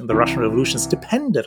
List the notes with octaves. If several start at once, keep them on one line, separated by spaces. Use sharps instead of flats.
C2 C3 E3